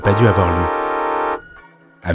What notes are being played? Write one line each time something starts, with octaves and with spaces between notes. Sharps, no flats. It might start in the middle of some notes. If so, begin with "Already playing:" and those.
C#4 D#4 F4 G4 A4 A#4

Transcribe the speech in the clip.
pas dû avoir lieu. À